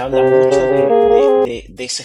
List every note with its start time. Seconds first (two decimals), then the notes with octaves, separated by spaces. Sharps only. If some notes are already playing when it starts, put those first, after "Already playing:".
0.12 C3 G4
0.31 C3
0.51 C#3 G4
0.60 C3
0.69 C#3
0.89 A#3 G#4
1.09 A#3
1.20 C#4
1.28 C4